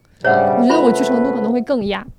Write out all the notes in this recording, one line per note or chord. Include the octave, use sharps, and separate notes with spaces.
G2 C#3 G3 C5 C#5 E5 F#5
C#3 A3 F4 B4 B5 C6